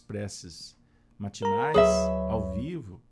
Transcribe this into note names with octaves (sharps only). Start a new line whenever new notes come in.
A#4 A#5
D2 F#3 G#4 B4 C#5 E5